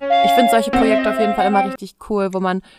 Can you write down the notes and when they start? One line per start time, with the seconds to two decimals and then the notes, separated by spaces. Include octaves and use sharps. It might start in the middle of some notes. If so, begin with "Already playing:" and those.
Already playing: C#4
0.10 F5
0.73 C4 F#5
0.82 D#5
0.89 E5
0.98 D#5
1.05 E5
1.16 E5
1.21 F5
1.37 F#5
1.52 G5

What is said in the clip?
ich finde solche Projekte auf jeden Fall immer richtig cool, wo man